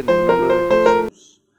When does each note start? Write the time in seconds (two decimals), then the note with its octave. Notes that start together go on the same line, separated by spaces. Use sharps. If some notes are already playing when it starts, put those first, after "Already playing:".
0.08 F3 C5
0.29 A#4
0.39 F3
0.50 C5
0.70 A3 C5
0.86 A#4